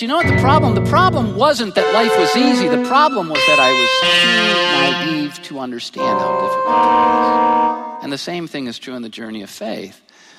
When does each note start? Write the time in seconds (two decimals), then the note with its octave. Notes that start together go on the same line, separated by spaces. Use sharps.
0.20 A#1 F#2 C#3 E5 B6 C#7
1.76 A4 C5 F#5
2.34 B3
2.84 E6
3.36 C5
4.02 F3
5.98 C3 F#3 G3 C5
6.65 A#3 B3 D#4